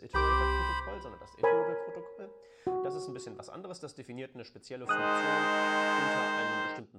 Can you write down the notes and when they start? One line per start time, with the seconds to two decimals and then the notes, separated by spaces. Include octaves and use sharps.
0.14 C2 G4 C5 B5 D6
1.43 A#4 C5 C#5 G#5 B5
2.67 F#4
4.89 D#3 G#3 C5 D#6 F#6